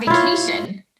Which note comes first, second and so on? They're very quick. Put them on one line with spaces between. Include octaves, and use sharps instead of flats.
E4 F4 C#5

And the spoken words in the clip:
vacation,